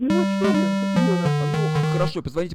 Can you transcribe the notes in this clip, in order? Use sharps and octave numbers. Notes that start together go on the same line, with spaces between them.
G3
G#3
G3
F3
D3
D#3
D3
D#3